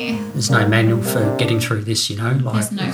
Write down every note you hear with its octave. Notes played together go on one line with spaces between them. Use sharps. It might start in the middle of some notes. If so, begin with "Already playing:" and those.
Already playing: A#3
G#2
G#2
G3 A#3
G#2
G3
C3 A#3
D4
D4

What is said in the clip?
there's no manual for getting through this you know like there's